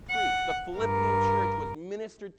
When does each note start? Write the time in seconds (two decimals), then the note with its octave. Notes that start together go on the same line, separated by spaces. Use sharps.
0.11 F#5
0.77 G2 A#4